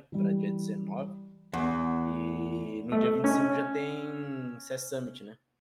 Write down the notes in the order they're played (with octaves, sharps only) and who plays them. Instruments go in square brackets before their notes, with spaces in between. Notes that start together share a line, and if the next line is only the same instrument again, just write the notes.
[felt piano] E3 G3
[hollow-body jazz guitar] E2 [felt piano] F#5
[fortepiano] A3
C#4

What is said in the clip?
Para dia 19. E no dia 25 já tem CS Summit, né?